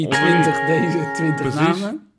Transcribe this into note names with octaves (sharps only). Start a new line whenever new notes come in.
C#4 G#4 A#4 G#5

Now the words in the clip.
wie 20 deze 20 Precies. namen?